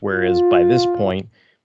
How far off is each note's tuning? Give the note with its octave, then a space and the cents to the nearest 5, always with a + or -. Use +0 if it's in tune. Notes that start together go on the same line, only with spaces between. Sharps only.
F4 +15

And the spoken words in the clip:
Whereas by this point